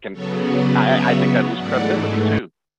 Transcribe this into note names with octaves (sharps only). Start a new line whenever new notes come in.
C#3 F#3 B3 A4 C#5
B4 D5
C#5 E5
G#2 E3 A3 D5 F#5